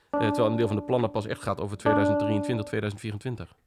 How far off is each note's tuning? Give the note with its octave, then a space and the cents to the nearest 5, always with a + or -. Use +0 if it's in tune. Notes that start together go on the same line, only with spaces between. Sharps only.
D4 -15
D4 -10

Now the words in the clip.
terwijl een deel van de plannen pas echt gaat over 2023, 2024.